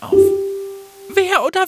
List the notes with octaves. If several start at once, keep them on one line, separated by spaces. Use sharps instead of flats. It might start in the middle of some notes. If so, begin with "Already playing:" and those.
G4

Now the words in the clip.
auf. Wer oder